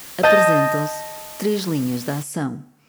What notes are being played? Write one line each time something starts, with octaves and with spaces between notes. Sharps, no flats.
D#5 A5 G6 A6 A#6